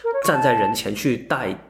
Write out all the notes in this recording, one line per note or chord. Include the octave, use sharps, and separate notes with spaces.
A#4
C#5
C#6
A5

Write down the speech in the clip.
站在人前去带。